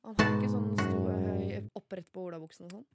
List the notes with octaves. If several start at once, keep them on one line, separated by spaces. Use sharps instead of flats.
G#2 B2 F#4 A5
F#2 F#4